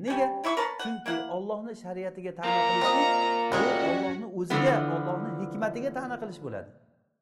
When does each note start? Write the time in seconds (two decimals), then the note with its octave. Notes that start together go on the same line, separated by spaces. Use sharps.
0.08 G3 C#4
0.44 F#3 E4 E5 C#6
0.57 A#4 B4 C#5 A5
0.79 F#5
1.06 A#3 E4 F#5
2.44 A#3 F4 A#5
2.81 C4 D#5
3.52 G3 G#3 C#4 F#4 C#5
4.50 D3 E3 F3 B3